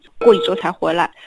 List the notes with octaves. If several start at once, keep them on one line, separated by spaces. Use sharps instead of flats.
A#4